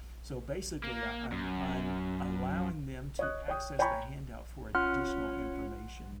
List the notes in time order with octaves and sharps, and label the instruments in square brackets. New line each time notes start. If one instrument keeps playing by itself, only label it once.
[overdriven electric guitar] A#3
F#2
[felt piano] C#5 D#5 D#6 F#6
C#5 G5 D#6
C#5 G5 G#5 A#5 B5 C#6
[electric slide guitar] C#4 [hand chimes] F4 [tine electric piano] F#5 C6 F#6 [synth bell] F6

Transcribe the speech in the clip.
So basically, I, am I'm, I'm allowing them to access the handout for additional information